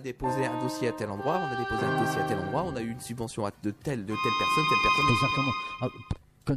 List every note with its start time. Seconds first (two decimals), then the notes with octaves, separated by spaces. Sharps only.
0.24 D#4 C5 A5
1.17 G4 G5
1.78 C3 D#3
4.14 C6 D#6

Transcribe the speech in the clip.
déposé un dossier à tel endroit, on a déposé un dossier à tel endroit, on a eu une subvention à de telle de telle personne, telle personne. etc. Exactement. Ah, Quand